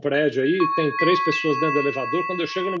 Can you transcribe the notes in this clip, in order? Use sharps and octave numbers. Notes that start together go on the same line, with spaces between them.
G#6
C#6
B6
E7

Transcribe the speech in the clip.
prédio aí, tem três pessoas dentro do elevador. Quando eu chego no